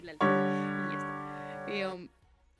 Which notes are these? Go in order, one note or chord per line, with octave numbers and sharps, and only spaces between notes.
D3 G3 C#5